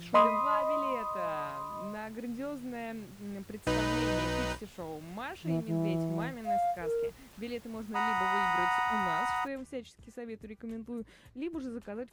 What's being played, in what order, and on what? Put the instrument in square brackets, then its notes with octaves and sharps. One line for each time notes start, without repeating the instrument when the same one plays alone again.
[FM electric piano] D#5 B5 C6 D#6
[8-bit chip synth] B1 D#4 B4
[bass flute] E3
E3
F5
A#4
[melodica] F#5 A#5 B5 D#6